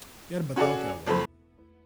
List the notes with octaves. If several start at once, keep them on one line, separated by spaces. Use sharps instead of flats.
C#4 F#4 G#4 A4 D5
F#1 F2 A4 C5 B5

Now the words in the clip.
यार, बताओ क्या हुआ?